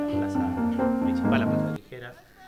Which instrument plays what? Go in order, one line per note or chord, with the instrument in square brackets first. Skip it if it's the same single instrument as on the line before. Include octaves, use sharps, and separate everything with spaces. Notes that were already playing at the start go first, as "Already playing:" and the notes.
Already playing: [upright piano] D4
G2
F2
A#3
A#3 C4
F2
G#2 A#3
D#3